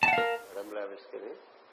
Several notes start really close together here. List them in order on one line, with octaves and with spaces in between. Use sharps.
A5 F#5 F5 A#4